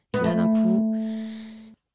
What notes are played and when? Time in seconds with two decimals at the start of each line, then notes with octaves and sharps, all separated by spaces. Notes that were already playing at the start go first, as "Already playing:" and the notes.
0.14 B3
0.24 A3